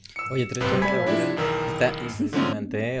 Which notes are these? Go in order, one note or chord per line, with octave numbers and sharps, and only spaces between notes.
E6 C#7
B1 C3 B4 C5
A3 G#5 B5 G#6 B6
F3 D4 E4 G4 E5
B1 E2 D#3 A#4 E6
D3 F3 A3 C4 C#4 D#4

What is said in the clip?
Oye, tres días, la verdad, está impresionante, ¿eh?